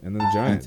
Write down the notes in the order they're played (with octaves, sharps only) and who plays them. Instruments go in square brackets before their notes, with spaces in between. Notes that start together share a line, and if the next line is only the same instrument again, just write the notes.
[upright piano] A5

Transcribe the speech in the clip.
and then the Giants.